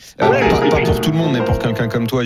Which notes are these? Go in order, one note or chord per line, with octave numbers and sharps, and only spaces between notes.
C2 G4 A4
B2 F#3 A3 G#4 A#4
C2 G#4 A#4
B2 F#3 A3
A2
F3 A3
A2 A#4 C5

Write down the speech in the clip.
Alors Ouais, pas, et pas puis- pour tout le monde, mais pour quelqu'un comme toi,